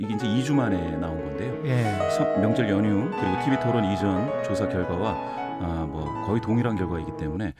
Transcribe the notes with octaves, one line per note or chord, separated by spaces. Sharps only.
A4
G#4
C#4 F#4
D#3
C#4 G#4
A3
C#4
C#4
A3
A3
D#3
D#3
G#3 F#5
E5
D#3 D#5
E5
D#3
C#4
D#3
D#3
B3
G#3
A5
B3
G#5
B2 F#5
B3 E5
B2
B2
G#3
A3 D#5
C#5
B2
D#5
C#4 C#5
B2
C#4 B4
A3
A5
B2 G#5
G#5
C#4
F#5
E3
E3
G#3
A2
B5
B3 A5
A2
E3
E3
A3
D#3
D#3